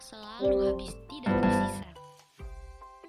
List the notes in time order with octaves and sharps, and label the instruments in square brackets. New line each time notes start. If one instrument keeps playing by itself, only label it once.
[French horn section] G3 C4 G4 D5
[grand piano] G2 [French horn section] E3 B3 F4 C5
[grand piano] G2